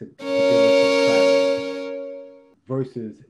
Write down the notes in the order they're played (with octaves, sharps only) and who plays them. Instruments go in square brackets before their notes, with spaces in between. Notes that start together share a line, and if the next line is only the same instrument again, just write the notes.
[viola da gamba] C#4 A#4 C#5